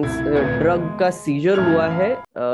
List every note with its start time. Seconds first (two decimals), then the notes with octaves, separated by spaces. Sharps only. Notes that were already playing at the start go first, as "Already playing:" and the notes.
0.02 F1 C2 E4 G#6
0.35 G#1 D2 A#2 B3 G#6 C#7
0.74 G#3
1.54 A1 F#2 E5 F6 G#6 F7
1.87 F5 B5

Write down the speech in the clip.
ड्रग का सीजर हुआ है।